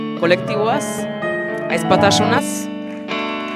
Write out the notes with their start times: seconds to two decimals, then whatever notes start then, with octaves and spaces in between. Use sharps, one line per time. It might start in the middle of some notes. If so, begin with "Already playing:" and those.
0.22 C3 C#5
0.47 A3 D5
0.72 G#3
0.98 G#3
1.22 F3 D#5
1.48 A3
1.61 D#5
1.73 E3 E5
1.85 F#5
1.98 A2 G#5
2.10 F#5
2.22 A#3 F5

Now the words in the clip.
kolektiboaz, aizpatasunaz.